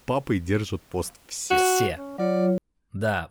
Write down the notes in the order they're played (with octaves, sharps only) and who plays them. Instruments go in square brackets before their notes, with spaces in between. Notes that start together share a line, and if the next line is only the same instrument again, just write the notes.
[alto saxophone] F#4
C#4
[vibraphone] F#3 F4 C#5 [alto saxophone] D5